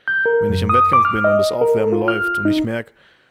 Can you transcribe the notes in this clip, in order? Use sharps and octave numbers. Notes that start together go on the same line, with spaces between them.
G6
A#4
F#2
D#6
D6
F6
D#5
A#4
A4
F4
F6
D#4